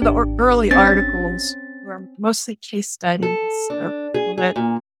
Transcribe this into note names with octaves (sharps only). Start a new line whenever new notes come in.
G#1 D4 G4
C4 C#4 A6
A4
D4
G#4
G#4
A#2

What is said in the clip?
the or- early articles were mostly case studies of people that